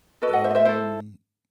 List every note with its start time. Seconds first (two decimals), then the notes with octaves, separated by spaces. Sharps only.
0.22 F#4 A4 B4 D#5
0.33 D#5 F#5
0.44 C5 E5
0.50 D#5
0.55 C5 E5
0.65 E4 A4 C5